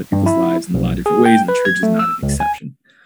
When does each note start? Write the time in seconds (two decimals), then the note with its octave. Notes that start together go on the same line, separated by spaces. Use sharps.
0.12 G2
0.26 E4
0.74 B1
1.06 G#4
1.26 G5
1.48 B4
1.65 G#6
1.83 A3
1.99 E6
2.23 C#2
2.40 G#5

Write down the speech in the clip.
of people's lives in a lot of different ways, and the church is not an exception.